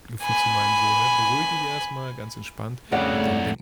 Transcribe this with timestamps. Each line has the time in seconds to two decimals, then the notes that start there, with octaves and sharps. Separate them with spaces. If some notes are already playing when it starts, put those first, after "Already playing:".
0.24 G#5 B5
2.92 F2 C#3 G3 A3 D5 F#5